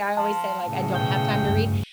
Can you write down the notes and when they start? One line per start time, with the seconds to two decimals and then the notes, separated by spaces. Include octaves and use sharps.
0.17 F3 A5
0.66 A2 C#3
0.95 B2 G5
1.39 F#1 D2 G2